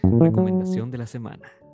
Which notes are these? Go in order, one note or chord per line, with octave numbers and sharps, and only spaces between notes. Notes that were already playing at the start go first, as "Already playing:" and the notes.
F#2
A#2
E3
A2
F#3